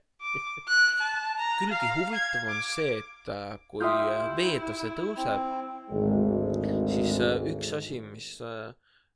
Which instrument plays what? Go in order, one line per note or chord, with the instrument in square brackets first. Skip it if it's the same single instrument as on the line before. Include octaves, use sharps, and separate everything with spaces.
[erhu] D6
F#6
A5
A#5
F5
G#6
D6
[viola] E4 [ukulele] F4 G4 E5 [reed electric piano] C6 D#6 G6
[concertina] C4
[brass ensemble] G#1 D2 G#3